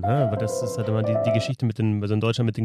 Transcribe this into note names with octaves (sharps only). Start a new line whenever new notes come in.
F5
E5
C5
B4
C5
D5
E5
E5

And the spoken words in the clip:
Ne? Aber das ist halt immer die, die Geschichte mit den, also in Deutschland mit den